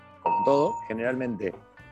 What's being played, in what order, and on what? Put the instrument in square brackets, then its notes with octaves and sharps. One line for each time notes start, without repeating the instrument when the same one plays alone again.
[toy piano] A#5